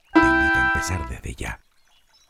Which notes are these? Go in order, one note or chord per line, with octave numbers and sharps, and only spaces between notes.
E4 G5